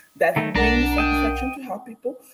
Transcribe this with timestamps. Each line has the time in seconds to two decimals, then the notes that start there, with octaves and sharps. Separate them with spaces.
0.36 D#3 A3 D#4
0.56 B1 D4 A#4 F#5 A#5
0.98 D#5 G5